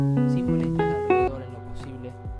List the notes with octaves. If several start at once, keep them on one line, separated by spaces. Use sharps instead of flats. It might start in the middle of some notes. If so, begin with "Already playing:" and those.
Already playing: C#3
B3
E3
G#4
F#4